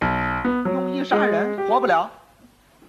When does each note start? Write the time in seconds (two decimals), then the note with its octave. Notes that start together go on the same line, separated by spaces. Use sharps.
0.01 B1
0.45 B3
0.65 F#3
1.12 G#3
1.58 G4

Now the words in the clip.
用一杀人活不了。